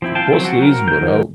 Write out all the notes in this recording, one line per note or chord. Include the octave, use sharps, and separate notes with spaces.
F3 C4 E4
F5 G5 A5
F3 F#3 C4
F#4
A#4
D#3 F#3 A#4 G6